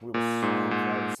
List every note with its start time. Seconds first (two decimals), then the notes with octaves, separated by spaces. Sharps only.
0.14 A#2
0.42 G#2
0.71 G#2